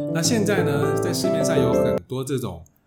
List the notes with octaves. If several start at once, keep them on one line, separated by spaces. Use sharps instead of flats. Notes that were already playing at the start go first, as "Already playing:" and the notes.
Already playing: D3 D5
E3
A1
E3
A1 A4
A1
G4
E3
C3
G3 E5
C3 D5
E2 A4
G3 C5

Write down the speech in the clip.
那现在呢，在市面上有很多这种